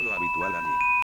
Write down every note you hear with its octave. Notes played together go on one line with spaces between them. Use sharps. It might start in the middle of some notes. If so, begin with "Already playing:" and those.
Already playing: E7
B5
G6
B5
D#7